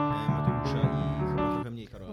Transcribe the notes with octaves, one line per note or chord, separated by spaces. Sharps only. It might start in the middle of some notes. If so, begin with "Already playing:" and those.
Already playing: D3 D4
D3
D2
D2
C#3
D2
D2
F#3
F#3 D4